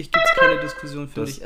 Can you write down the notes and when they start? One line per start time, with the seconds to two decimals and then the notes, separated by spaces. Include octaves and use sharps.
0.14 E5
0.26 E5
0.37 C5